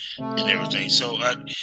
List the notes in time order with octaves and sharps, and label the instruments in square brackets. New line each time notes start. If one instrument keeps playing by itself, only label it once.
[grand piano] C3 [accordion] A3
[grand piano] G#3
D#3
C#4